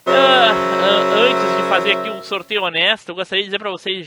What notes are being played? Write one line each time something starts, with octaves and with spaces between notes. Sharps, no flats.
C#3 F#3 A#4 C5 E5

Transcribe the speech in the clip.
Ah, ah, antes de fazer aqui o sorteio honesto, eu gostaria de dizer pra vocês,